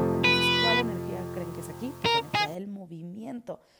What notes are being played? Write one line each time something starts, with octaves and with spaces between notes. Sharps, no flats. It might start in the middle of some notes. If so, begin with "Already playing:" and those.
Already playing: F2 C3 F3 A3
B4
A#4
G#4